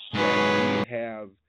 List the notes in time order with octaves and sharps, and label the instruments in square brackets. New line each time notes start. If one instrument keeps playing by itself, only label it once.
[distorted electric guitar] G#2 F#3 [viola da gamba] G#4 B4 C#5